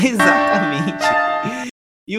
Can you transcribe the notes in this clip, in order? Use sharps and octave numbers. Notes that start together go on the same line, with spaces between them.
D4 E5 G5 C#6 G6 A#6
D#5 F5 A5 A6